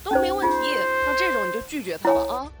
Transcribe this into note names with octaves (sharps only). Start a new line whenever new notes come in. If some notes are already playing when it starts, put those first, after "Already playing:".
C#4 D#4 C5
D#4 F4 G#4 C5
E4 C#5 G#5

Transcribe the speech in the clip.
都没问题。像这种你就拒绝他吧啊！